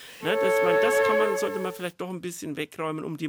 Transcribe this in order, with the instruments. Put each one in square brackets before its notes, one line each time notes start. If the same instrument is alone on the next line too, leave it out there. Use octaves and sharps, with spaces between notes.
[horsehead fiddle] A4 C#5